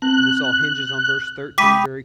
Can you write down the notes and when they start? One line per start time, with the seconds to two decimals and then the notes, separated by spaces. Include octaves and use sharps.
0.02 C4 F#6
1.58 G#3 G5 B5 D6 D#6 B6 D#7